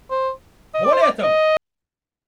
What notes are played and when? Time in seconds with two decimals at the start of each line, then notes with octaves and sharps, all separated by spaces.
0.11 C5
0.74 D#5
0.85 D5
0.93 C5
1.03 D5
1.24 D#5